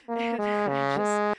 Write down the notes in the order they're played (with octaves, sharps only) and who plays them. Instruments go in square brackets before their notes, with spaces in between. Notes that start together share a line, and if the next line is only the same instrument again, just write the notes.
[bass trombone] A#3
G#3
C#3
G#3